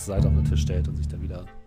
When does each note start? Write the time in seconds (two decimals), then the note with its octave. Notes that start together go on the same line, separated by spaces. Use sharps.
0.17 D#1 D2